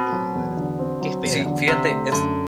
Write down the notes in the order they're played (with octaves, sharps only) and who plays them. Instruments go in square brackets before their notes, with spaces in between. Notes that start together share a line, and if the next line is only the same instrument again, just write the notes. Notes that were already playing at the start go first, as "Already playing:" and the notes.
Already playing: [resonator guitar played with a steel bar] B2 [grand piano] C4
[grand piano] F#3
E2
D3
C4
F#3
E2
D3
[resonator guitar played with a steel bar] C3 [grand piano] C4
[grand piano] A3
[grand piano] F#2 [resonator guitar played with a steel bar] D3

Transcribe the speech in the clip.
Pues, ¿Qué esperas? Sí, fíjate, es,